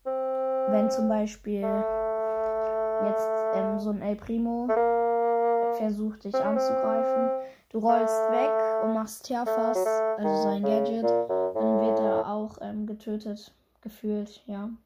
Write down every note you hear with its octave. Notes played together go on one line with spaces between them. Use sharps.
C4
A3
A3
A#3
C4
C#4
C4
A3
A3
F#3
A3
D#3
C#3
A#2
F#2
A2